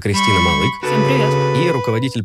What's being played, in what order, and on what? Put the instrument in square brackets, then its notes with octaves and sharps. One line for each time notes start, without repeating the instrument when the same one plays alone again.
[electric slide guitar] G3 [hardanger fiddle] B5 C#6
[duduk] C#3 [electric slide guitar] F#4 A4 [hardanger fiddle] B4